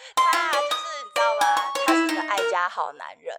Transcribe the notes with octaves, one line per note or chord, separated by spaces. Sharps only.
C6
F4
D5
D#6
D5
G#5
C#6
C#5
E4
D#4
A#4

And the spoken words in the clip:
他就是你知道吧？他是个爱家好男人。